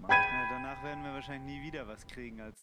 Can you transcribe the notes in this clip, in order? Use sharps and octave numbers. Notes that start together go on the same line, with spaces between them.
G5 B5 G#6 D#7